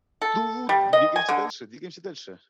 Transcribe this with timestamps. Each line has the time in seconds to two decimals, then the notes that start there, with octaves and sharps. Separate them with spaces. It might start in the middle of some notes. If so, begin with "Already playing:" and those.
0.22 A4
0.69 G3
0.93 D#5
1.16 G#5
1.29 D3